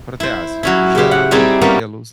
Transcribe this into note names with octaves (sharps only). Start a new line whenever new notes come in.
E4 C5
F#3 C#4 E4
C#3 E4 G4 C5
F#5
G3 C4 D#4 E4 G4 G#4
G3 A#3 B3 C#4 D#4